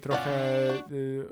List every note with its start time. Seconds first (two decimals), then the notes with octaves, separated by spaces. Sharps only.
0.11 B2 C#4 F4 D5 F#5
0.29 D3
0.44 D4
0.69 F#4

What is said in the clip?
trochę y,